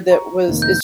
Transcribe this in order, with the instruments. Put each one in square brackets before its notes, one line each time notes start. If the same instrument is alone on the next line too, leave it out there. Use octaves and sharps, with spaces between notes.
[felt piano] A#5 C#6
F1 D#3 A#3
[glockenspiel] G6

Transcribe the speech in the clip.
that was is